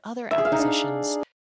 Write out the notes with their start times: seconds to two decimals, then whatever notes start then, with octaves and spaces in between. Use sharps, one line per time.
0.31 E5
0.38 G#4
0.45 F5
0.52 D#4
0.59 D4